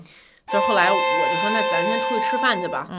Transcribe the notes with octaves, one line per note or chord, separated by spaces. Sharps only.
C5 A5